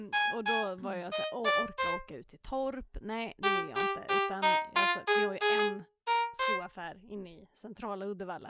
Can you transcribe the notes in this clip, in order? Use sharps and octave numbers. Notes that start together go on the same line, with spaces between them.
G#5
G#5
D#5
D5
C5
G4
G4
G4
D#4
F4
G#4
G#4
A#4
C5